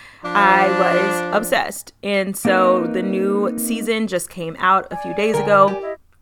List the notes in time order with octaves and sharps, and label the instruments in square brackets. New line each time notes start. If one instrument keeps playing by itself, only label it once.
[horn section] F3 D4
[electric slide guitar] A#3 C4 D#4 A#4 B4
[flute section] D5 G#5
[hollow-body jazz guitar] D3 G5 [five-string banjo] A#4
[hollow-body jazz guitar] G4
[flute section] E4 D#5